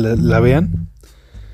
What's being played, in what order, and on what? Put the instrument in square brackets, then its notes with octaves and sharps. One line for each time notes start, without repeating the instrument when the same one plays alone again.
[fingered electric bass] F#1 E3